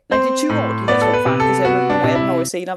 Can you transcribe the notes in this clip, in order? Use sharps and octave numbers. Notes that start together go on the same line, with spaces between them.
C4 C5
A2
B3 D5
A4
B4
C3
A4
B3 F#4
D4
C3
E4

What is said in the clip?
Nej, de er 20 år, de her to faktisk. Jeg mødte nogle 18 år senere,